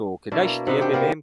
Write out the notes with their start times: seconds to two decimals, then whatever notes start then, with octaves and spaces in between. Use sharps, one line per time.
0.32 B2 D4 E4
0.45 A#3
0.67 C3 D#4 F#5 B5
0.81 D4 G4
0.93 A#3 B3 A#4